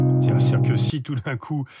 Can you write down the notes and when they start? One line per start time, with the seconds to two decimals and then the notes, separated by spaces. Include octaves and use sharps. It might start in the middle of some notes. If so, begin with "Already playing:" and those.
Already playing: C3 G3 D#4 F4
0.26 A#2 G3